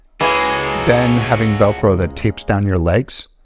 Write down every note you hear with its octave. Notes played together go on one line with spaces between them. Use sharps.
C#2 E3 G#3 A#3 C#4 F#4 A4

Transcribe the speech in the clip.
Then having Velcro that tapes down your legs